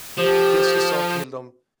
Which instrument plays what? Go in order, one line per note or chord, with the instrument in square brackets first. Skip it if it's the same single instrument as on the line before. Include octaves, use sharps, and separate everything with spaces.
[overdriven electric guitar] F3 [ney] G4 [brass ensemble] A4 A5 [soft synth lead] C5